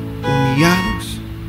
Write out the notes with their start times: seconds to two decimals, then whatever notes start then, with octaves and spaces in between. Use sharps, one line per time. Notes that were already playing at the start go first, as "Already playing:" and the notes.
0.23 B4 G#5
0.58 A#5 C#6